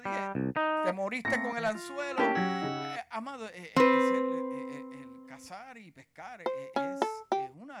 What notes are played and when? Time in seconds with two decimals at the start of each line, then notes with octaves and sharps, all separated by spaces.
0.05 G3
0.35 C2
0.56 D#4
1.25 A3 A#3 C4 A#6 C#7
1.58 E3
1.75 F4
2.18 A3 A#3 C#4 D4 E4 G4 A5
2.35 F#3 F#5 E6 G#6
2.62 C#3 D#4
3.76 C4 B4
6.46 C5
6.76 C#4
7.02 A4
7.32 G4